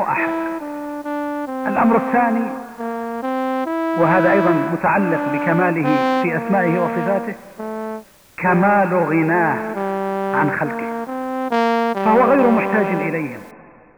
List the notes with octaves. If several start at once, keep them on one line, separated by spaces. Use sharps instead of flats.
E4
D4
D4
C4
A#3
C4
E4
D4
C4
A#3
A3
G3
G3
A3
G3
A#3
C4
A#3
G3
G3